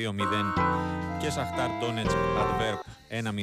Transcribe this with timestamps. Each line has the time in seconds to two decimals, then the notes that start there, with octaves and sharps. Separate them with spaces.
0.20 D#4 C5 C#6 E6 F#6
0.56 F2 D3 A4 B4 G5
1.07 F5
1.53 E4
2.05 E1 F#3 G4 A#4 C5 C#5
2.38 F#4 A4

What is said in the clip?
2-0 και Σαχτάρ Donetsk Adverb